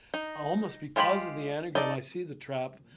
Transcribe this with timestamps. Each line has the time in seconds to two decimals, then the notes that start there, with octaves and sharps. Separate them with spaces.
0.14 D#4
0.96 G#3 F4 G4 C5 B5
1.75 D#4 A4 D5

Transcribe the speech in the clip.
almost because of the Enneagram, I see the trap